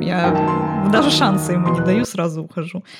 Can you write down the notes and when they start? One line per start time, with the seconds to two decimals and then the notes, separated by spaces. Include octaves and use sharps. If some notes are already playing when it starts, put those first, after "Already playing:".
Already playing: D#2 D#3 F#3
0.23 F#2 D#3 F#3 G5
0.35 A5
0.47 C6
0.94 D#2 D#3 F#3 D#6
1.66 E2 B2 F#3 C6
1.78 F#6